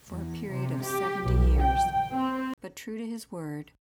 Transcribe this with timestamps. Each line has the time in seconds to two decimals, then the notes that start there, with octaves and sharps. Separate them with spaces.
0.10 E2
0.52 C3
0.83 G4
1.23 B1
1.61 G5
2.14 C4